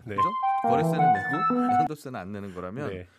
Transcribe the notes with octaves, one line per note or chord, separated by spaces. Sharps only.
C6
G5
A#3
E3
F#5
A6
E6
B3
F#5